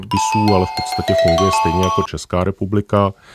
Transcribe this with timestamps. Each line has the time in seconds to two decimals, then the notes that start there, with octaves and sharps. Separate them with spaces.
0.11 B5
0.17 A5
0.32 A5
0.48 F#5
0.77 F#5
0.92 F#5
1.08 E5
1.18 E5
1.28 F#5
1.38 C#6
1.53 A5
1.83 C#6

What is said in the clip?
podpisů, ale v podstatě funguje stejně jako Česká republika,